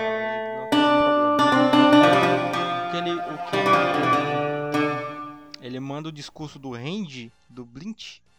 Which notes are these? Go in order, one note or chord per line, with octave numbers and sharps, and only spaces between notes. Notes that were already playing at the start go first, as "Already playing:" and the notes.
Already playing: A3
D4
D4
C4
D4
D4
F3
G3
F3
F3
G3
E3
F3
D3
E3
D3
D3